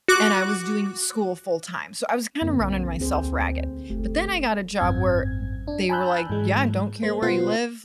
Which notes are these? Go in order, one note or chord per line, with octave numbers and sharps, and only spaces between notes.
F#4 D6 F#6
F#2 D3 A#3 C4
B1
D2 C4 G#4 C5
F#1 A3 G4
G#1 F#2 C4 G#6
D4
G#5 A5 B5 E6 F#6 G6
G#2 E3 G#3
G#3 A#3 C5
B2 B3 F4 C5 F#5 C6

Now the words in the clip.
and I was doing school full time. So I was kind of running myself ragged. But then I got a job where they were like, yeah, I don't care where you live.